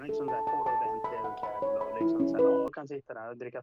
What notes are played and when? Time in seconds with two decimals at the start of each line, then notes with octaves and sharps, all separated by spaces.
0.09 A4
0.28 A5
0.47 A5
0.66 A5
0.85 A4
1.04 B5
1.24 F#5
1.43 B5
1.62 C#5
1.81 B5
2.01 E4
2.20 C#4
2.39 B4